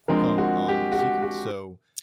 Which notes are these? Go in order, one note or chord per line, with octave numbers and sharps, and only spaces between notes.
D3 F3 G#3 C4 A#4
F#4
G4
F#4
G4
F#4